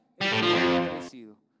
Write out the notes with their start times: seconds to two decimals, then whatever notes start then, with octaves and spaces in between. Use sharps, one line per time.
0.21 G3
0.32 A2
0.42 F3
0.53 F2